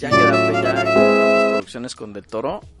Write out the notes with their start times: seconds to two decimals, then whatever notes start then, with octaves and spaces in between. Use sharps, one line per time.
0.10 A2 F#3 A3 C#4 F4 D5
0.32 E5
0.53 F5
0.64 E5
0.75 F5
0.85 E5
0.95 G#3 C4 E4 G#4 B4